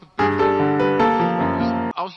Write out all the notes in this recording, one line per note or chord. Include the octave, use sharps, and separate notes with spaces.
G2 G#4
G3 A4
D3
G3 B4
A#3 A4
F3
F#2
A#3